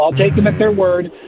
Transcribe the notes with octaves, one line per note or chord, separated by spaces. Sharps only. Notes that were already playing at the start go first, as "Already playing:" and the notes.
C3
D#3
F#2